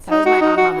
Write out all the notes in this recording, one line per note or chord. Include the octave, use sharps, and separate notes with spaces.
D#4
F#4
D#4
F#4